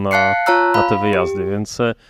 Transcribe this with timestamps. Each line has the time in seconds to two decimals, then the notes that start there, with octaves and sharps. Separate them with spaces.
0.11 F5 A5 F#6 C7 C#7
0.46 F4 C#5 A5 A#5 E6 F#6
0.74 F5 B5
1.13 G4